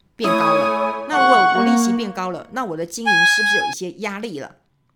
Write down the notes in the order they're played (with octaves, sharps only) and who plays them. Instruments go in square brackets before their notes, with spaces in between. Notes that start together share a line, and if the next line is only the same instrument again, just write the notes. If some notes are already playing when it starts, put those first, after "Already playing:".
[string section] A3 G#5 [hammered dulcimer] E4 [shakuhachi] C#5 [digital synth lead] D#6
[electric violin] F#5 C#6
A#3
[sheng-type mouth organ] G#5